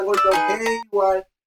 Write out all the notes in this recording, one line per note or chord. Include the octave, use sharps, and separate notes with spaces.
D5 E6
D#4 G#4 B4
A#5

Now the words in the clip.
Gordon Hayward,